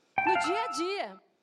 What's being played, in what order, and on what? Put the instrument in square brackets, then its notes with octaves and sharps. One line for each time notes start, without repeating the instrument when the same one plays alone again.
[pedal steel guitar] G5
A5
F5
E6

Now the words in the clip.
no dia a dia.